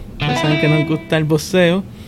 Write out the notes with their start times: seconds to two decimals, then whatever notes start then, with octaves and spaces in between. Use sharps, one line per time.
0.21 D3
0.29 B3
0.36 E4
0.43 D#4
0.51 E4